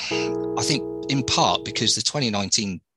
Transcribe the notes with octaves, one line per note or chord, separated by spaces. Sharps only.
B1 E4 G#4 A#4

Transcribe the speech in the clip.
I think in part because the 2019